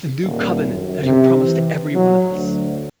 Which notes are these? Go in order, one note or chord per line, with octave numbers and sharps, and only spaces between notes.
D#1
F#2
C3
E3
F#3
D2